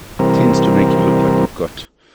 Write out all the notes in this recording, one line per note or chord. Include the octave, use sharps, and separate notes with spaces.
C3 E3 G3 C4 A#4